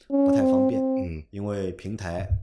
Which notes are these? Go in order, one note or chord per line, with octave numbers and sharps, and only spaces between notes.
C#4
C4
C4